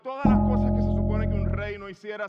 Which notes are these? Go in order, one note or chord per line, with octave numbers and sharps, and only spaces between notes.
F1 G#3